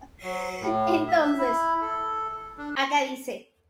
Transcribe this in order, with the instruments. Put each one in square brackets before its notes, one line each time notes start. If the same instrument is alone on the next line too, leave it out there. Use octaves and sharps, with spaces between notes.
[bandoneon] F#3
A2
E5
E4
A4
D4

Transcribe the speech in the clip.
Entonces, acá dice,